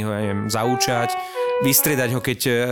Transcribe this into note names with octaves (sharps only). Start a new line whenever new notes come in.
A4
G4
F#4
B4
C#4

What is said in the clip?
ho, ja neviem, zaúčať, vystriedať ho, keď, e,